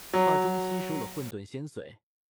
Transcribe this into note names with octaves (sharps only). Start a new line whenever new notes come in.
F#3